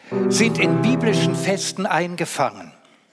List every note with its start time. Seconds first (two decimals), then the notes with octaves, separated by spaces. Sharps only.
0.11 B2 G3
0.36 E2
0.59 C3 E3
0.85 E2
1.08 C3 E3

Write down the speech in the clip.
sind in biblischen Festen eingefangen,